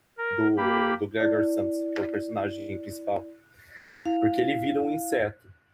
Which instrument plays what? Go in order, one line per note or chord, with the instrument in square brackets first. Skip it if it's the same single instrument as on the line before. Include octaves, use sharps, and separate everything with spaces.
[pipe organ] A#4
A#3 G4 B5
[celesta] E4 D5
[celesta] E4 [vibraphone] F5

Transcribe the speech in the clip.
do, do Gregor Samsa, que é o personagem principal. Porque ele vira um inseto.